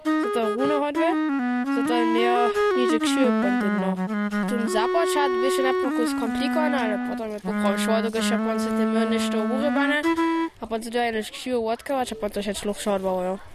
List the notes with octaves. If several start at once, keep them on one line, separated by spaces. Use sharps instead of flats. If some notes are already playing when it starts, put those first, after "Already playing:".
D#4
G#4
G#4
G#4
E4
D#4
C#4
B3
C#4
D#4
E4
F#4
G#4
G#4
F#4
D#4
D#4
C#4
A3
B3
G#3
F#3
F#3
A3
G#3
G#3
F#3
G#3
F#4
C#4
D#4
C#4
B3
F#3
G#3
A3
G#3
A3
B3
C#4
E4
E4